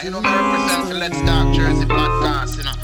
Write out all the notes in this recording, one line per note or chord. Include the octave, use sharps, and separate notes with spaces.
C4 C#4 G4 B4 C5
C#3
A4 C5 A5 D#6